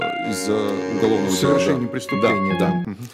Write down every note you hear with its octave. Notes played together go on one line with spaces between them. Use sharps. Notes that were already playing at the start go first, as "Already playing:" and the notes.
F5
F#2
C#5
C#5 C7
F3 G#5